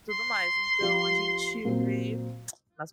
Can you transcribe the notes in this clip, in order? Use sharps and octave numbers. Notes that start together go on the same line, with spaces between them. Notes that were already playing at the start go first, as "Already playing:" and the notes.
C6
F3 G4 F5
A#2 F#3 C4